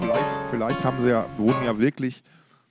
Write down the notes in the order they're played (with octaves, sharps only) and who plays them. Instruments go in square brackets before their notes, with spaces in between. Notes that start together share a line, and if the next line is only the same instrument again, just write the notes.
[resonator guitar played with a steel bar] F3 D5
C#3 F#3 G#3 C#4 G#4 A4
C#4 F4
A2 C3 G#3 C#5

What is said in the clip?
vielleicht, vielleicht haben sie ja, wurden ja wirklich